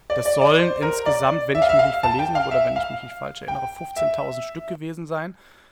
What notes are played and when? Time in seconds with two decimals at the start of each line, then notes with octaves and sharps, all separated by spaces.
0.10 D5
0.26 D5
0.41 D5
0.58 C5
0.82 A#4
1.06 D5
1.55 E5
1.62 F5
1.69 E5
1.79 F5
2.03 A5
2.19 G5
2.35 F5
2.51 E5
2.76 F5
3.48 G5
3.96 E5